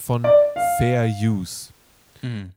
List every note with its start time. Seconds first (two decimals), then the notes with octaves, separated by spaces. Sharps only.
0.24 D5
0.56 F5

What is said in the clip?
von Fair Use. Mhm.